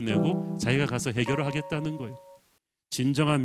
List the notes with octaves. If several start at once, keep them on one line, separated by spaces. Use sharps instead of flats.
E3 G3
C#5 A#5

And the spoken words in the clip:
내고 자기가 가서 해결을 하겠다는 거예요. 진정한